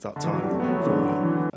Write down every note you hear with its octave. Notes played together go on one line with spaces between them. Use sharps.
D3
E3
F#3
G3
A3 C4
B3
F#3 A3
E3
D3
F#3
E3